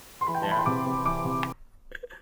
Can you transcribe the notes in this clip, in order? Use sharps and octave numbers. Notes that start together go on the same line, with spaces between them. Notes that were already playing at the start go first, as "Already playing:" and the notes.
C6
E3 B5
G5
A5
E3
B5
C6
C3 D6
C3
E3 D6
C3